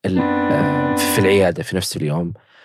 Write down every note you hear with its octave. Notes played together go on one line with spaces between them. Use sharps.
F#2 B3 C4 D4 B4 D5